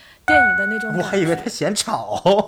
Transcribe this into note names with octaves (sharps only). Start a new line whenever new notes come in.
F#5